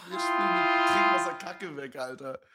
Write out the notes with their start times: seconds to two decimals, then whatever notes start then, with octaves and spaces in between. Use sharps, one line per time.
0.13 E4 F4 G5 C6 D#6